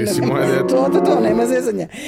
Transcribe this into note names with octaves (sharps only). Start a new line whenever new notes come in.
F3 D4
F#3 F#4 B4 D#5
C#4
F#3
F3
F#4 A4 C#5 F5
E3
F3 C4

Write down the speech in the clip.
Ti si moja deta. To, to, to, nema zezanja.